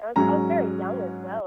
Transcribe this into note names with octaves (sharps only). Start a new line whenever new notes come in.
G#2 F#3 C#4 A#5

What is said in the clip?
I was, I was very young as well.